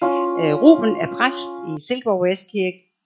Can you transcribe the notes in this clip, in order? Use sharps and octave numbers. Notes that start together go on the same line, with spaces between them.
C#4 F4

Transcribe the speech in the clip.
Øh, Ruben er præst i Silkeborg Vestkirke,